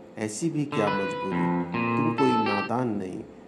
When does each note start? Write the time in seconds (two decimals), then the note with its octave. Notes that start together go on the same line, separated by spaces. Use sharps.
0.72 D3
0.87 B4
1.32 F2
1.74 A#2
2.18 A4
2.46 G4